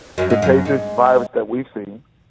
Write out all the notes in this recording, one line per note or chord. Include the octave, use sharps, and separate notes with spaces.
F#2
G#2
F#2
G#2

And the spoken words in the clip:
contagious virus that we've seen